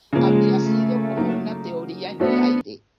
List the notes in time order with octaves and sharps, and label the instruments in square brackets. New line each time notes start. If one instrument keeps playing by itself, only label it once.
[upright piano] C#3 F3 A#3 [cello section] G#3
[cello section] A3
[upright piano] F#3 A#3 D#4
[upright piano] A3 D4 F#4 A4 C5 [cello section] B3